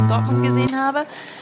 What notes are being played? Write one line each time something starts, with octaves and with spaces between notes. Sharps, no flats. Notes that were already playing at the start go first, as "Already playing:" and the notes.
Already playing: A2
B2